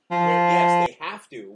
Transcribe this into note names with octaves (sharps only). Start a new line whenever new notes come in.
F3